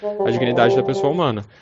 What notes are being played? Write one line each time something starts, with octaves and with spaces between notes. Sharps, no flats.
G#3
G3
F3
D#3
F3
G3
G3